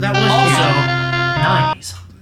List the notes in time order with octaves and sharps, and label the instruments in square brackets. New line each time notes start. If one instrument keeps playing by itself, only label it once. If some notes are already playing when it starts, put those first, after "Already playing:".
Already playing: [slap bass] C3
[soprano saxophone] G4
G4
D#4
F4
F4
F4
[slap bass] C3 [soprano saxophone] D#4